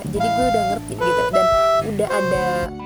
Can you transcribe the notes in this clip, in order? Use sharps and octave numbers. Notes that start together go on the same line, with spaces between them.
F5
B4
E5
C5